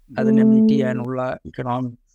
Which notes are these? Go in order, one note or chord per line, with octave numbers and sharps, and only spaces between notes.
A3